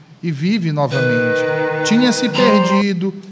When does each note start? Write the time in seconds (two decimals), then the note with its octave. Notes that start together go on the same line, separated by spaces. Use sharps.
0.91 D#3 B4
2.34 G3 C5 A#5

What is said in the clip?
e vive novamente. Tinha se perdido